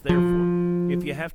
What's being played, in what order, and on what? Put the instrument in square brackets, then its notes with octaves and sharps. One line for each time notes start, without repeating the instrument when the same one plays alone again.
[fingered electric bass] F3